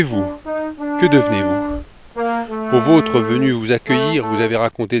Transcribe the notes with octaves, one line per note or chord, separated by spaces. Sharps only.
D4
D#4
D4
A#3
A3
A3
A3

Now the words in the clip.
vous, que devenez-vous? Au vôtre venu vous accueillir, vous avez raconté